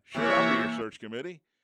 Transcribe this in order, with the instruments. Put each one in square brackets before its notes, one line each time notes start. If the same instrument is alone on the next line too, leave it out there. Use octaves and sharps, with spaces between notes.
[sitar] C3 E3 [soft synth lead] A#3 [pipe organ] C#5 E5